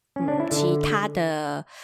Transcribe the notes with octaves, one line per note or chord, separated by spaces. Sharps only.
C#4
D4
E4
D3